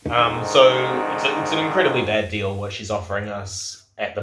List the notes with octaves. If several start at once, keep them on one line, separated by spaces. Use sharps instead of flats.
F2 G#2 D3 D#3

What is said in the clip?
Um, so it's a, it's an incredibly bad deal what she's offering us at the